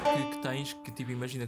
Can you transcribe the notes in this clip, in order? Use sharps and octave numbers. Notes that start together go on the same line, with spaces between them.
D4